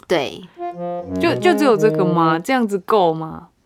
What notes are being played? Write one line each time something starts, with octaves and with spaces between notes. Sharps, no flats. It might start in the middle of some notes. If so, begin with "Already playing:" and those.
F4
F3
F#2
B2
G#3
D#3
E3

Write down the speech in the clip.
对，就就只有这个吗？这样子够吗？